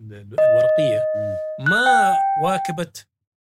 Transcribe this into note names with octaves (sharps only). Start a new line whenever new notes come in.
D#5
F#6
G5